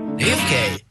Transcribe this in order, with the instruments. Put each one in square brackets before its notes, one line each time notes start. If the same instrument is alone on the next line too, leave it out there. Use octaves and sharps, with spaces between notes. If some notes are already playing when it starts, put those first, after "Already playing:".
Already playing: [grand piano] A3 D#4
D3
[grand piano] F#2 [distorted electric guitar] D#3
[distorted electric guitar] C#3 [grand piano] F#3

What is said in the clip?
Det är okej.